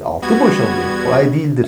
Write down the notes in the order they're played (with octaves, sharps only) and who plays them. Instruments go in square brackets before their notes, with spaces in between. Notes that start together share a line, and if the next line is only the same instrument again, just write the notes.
[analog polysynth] E2 G3 B3 F#4 G#6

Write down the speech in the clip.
Altı boşalıyor. Kolay değildir.